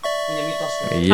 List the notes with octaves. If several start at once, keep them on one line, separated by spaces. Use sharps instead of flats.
D5 E5 C#6